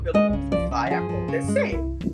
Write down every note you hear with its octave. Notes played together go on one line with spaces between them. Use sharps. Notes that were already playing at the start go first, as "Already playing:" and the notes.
G#3 D#5
C#3
F3 D5
C#3
F3 G#4
F3
C#3
G#3